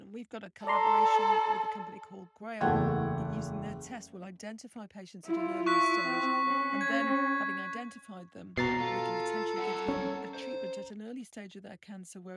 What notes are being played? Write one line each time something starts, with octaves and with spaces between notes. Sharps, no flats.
A4 D5 A#5 C6
F#1 E2 A3 F#5 G5 G#6
E4 F4
C#6 F#6 B6
C4
C#4
G#6
G#2 B2 F#4 A#5 A6 C7
F4 A4
A#4 F#5
C#4
C5